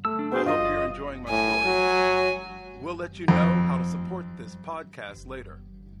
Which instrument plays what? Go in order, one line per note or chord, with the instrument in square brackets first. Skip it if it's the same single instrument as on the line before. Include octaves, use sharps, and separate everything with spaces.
[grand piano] A3 [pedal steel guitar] E6
[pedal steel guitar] D4
[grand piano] B3 F#4 G#4 [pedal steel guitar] D4 [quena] C5
[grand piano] F4 [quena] D#5
[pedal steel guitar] D5
[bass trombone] A2 [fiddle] G#5
[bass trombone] F#3
[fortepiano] F2 C4